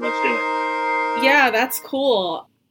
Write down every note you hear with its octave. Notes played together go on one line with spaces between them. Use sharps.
D#4 A#4 C5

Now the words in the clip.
Let's do it. yeah, that's cool.